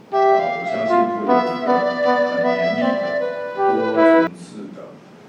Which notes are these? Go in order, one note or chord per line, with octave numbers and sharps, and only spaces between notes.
G4 E5
F5
F5
E5
F4
B3 E5
B3 D5
B3
B3 E5
C4 D5
B4
G4
E4